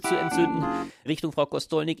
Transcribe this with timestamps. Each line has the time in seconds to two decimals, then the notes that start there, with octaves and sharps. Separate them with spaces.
0.04 E4 G4 F#5
0.31 F#1 D4
0.62 F4 G#4